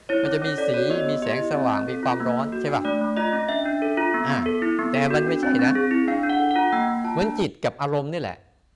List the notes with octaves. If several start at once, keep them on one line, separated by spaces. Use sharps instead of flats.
E4 C#5
C#4 C#5
C#4 C#5
A4 D5
F#4 C#5
B3 D#5
B3
G4 D#5
E4
C4
C4
A4
F4
A#3
A4
F#4
D4
A3 D5
A3
F4 D#5
C#4
D4 E5
D4
A4
F4
B3
B3
A4
E4
B3
A4
F#4
D4
C4
C4
G#4
E4
D4 F5
D4
F#5
A4
F#5
F4
A#3 G5
A#3
F4 A5
D4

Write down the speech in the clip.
มันจะมีสีมีแสงสว่างมีความร้อนใช่ป่ะอ่าแต่มันไม่ใช่นะเหมือนจิตกับอารมณ์นี่แหละ